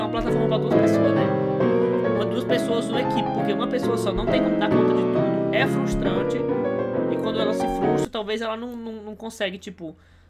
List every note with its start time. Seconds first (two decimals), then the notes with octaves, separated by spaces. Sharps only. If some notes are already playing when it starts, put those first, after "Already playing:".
Already playing: A#2 D#4 F5
0.27 D3 F#3 B3
0.71 A2 E3 G#3 C4 E4 D#5
0.83 E5
0.94 D5
1.04 C#5
1.16 C3 D#3 G3 C4
1.60 B2 F#3 A#3 C5
1.71 A#4
1.82 B4
1.93 C5
2.04 A#2 F#3 A3 C#5
2.15 D5
2.49 C3 E3 G#3 C#4 E4 E5
2.70 E5
2.93 C#3 E3 G#3 C4 G#5
3.04 A5
3.16 G#5
3.26 G5
3.38 E3 G#3 C#4 F5
3.82 A#2 F#3 A3
4.27 E3 G#3 C4 D#4 E5
4.71 B2 F#3 A3 D4
5.15 C3 E3 G3 D#5
5.60 C#3 F3 G#3
6.04 C#3 F3 A#3 D4 A#4
6.16 B4
6.27 A#4
6.38 A#4
6.48 A#2 G3 B3 D4 B4
6.64 C#5
6.79 C5
6.93 C3 F3 A3 C4 D#4 B4
7.08 A#4
7.23 C5
7.37 F#3 A#3 C#4 C#5
7.60 G5
7.82 D3 F#3 A#3 D#4 F#5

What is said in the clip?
uma plataforma para duas pessoas, né? Uhum. uma duas pessoas numa equipe, porque uma pessoa só não tem como dar conta de tudo, é frustrante, e quando ela se frustra, talvez ela não, não, não consegue, tipo,